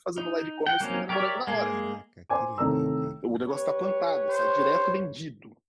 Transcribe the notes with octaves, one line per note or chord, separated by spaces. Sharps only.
D#4
F#5 G5
F#3 A#3 C4 C#4 D#4
G4 A#4 C#5 D5 E5
G#3 A#3 G#4
C5 G#5 D6
A1 C3 D#3 A3 A#5 E6
G4 B4 C#5
C5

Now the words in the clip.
fazendo live commerce vendendo morango na hora. Caraca, que legal, cara. O negócio tá plantado, sai direto vendido